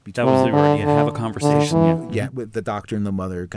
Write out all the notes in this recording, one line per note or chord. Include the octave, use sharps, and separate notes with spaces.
C3
D3
D3
D3
E3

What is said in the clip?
Between, That was the idea. Have a conversation. Yeah. yeah, with the doctor and the mother.